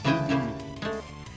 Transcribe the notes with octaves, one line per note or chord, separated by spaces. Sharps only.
C#3 E3 G#3 E4 D#5 G5
C#3 A#3 E4 G4
G#3 A3